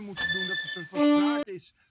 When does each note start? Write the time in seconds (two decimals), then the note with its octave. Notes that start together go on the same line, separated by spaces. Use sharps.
0.19 A6
0.98 D4